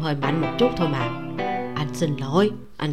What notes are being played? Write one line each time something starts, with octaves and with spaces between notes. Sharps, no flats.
C3 E3 A3 C4
E4 G4
E4 G4
C4 E4
D4 F4
B2 G3 B3